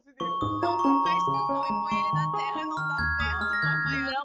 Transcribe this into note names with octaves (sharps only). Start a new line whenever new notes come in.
F3 C#6
G#2 D#6
F4 A#5
C#6
C#4 A#5
F3 C#6
C#3
G#5
C#4
A#5
G#3
G#3 C#6
D#3
G#4
D#4
D#3 F6
D#2 G#6
D#2 D#6
G#3 F6
A#6
D#3 G#6
D#2